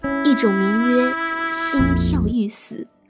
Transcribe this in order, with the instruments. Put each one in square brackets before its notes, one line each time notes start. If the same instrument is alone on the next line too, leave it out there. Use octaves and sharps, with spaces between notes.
[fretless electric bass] C#4 [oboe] E4
[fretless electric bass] A#1 F2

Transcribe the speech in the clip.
一种名曰心跳欲死，